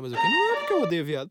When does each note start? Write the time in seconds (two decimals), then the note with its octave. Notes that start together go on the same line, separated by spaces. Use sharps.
0.15 A#5
0.54 D5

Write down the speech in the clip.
mais o quê. Mas não é porque eu odeio viado.